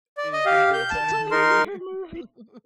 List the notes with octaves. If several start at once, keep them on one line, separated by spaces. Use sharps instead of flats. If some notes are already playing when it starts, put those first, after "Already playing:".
D5
D#5
G4 F5
G6
A5
D#4 A#4 C6